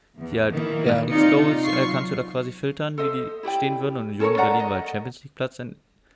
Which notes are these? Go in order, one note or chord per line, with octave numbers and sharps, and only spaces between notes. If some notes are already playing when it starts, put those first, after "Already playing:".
E2
A#2 D#3 E3 A#3
C3 D#4 F4 D5 C#7
F#3 F4 C#6 C7
A4 C5 D#5 E5
E4 G4 D5 G5
C#4 A4 A#4 C#5
A#4 D5 F#5 A#5
D#5